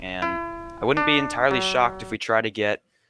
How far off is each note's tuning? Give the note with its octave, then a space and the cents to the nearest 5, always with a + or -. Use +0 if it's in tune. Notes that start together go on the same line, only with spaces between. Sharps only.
E4 +35
D4 +20
F#3 +35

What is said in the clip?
And I wouldn't be entirely shocked if we try to get